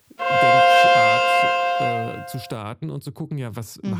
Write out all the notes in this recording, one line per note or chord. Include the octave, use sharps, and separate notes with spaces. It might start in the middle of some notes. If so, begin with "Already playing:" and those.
C5 F5